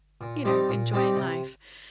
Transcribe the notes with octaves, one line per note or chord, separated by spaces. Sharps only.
A#2
G3 C4 D#4 G4
A#2
G3 C4 D#4 G4
C3